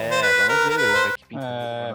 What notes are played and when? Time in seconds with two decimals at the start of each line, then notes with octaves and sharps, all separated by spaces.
0.11 C5
0.23 B4
0.49 A#4
0.70 A#4
0.78 B4
0.94 C5